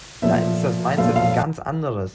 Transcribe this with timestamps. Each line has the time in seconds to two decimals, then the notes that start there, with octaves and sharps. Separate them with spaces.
0.22 A#2 F3 A3 E5
0.98 A#2 F3 A3 F5
1.16 F5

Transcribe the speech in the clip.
da ist das Mindset ein ganz anderes.